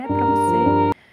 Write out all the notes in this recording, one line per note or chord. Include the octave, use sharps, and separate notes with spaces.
G2 A#4
G2
F3
G2